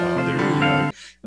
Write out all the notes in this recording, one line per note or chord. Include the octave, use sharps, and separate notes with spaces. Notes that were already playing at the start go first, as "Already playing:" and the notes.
Already playing: F3
C3 A3 F4 C5
D3 G3
C4 A4 F5